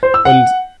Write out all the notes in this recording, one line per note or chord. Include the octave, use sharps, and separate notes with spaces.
C5
E6
F#5